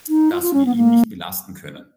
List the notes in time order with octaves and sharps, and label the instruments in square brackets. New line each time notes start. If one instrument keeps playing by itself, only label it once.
[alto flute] D#4
F4
F4
C#4
B3
A#3